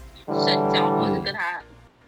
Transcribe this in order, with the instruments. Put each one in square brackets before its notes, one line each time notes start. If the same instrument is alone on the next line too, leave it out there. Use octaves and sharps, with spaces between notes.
[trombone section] A2 D3 E3 G3